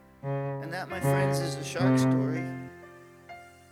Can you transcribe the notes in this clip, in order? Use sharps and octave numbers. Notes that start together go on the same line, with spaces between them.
C#3
C#3
C3